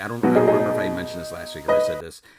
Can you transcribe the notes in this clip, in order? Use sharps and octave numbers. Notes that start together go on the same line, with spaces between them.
B2 F#3 B3 F#4
D#4 G#4
D#4 G#4
D#4
B4 D#5